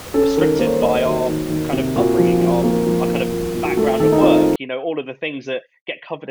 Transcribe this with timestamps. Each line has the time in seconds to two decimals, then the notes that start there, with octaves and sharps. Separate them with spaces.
0.14 C#4 A4
0.37 D#3 A#4
0.59 A#3 C5
0.67 C#5
0.74 C5
0.82 A#3 D#5
1.05 D#3 F#4
1.28 D#3
1.50 D#3
1.73 C3
1.96 A#2 F#4
2.18 F3
2.41 F3
2.64 A#3
2.86 F3
3.09 A#3
3.31 A#2
3.54 A#2
3.65 F#4
3.77 A3 A4
4.00 D#3 A4
4.12 D#4
4.22 C4 F4